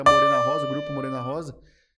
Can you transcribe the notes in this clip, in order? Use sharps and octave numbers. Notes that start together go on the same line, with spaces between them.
D5